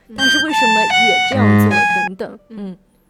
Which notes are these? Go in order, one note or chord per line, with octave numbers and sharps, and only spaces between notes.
G6
A5
F#5
G#2
G#5